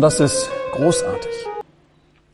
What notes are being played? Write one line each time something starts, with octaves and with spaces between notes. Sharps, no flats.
B4
C5
C5
C#5
C5
B4
A#4
G#4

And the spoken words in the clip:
das ist großartig.